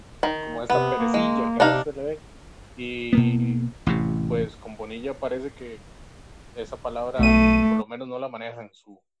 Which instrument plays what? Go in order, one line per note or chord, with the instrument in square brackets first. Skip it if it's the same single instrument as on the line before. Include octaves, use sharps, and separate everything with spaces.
[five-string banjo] D#3
[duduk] C3 [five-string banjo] B3
[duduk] A#3
[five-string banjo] G#3
[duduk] C3 [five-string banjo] D4 D#4 F5
[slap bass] B2 A#3 B3
A1 A2 C3
[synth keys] B1 D#7 [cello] A3